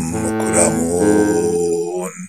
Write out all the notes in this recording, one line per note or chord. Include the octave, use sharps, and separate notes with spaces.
A2
G#2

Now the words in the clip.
mukremun.